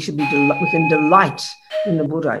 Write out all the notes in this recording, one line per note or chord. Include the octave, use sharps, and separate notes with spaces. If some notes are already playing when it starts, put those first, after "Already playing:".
G#5
D#5